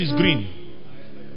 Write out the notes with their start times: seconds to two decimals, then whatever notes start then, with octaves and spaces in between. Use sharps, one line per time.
0.06 D4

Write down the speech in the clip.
is green.